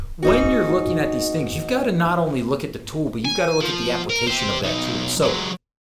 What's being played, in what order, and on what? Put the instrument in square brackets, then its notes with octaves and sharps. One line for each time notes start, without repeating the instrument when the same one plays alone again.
[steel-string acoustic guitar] G#2 D#4 F#4
[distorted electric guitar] G#5
F3
A#4
G4 C5
B1 D#4
F#3 G#3